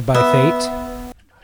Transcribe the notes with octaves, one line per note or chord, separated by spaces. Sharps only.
B3 E5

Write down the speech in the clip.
by fate,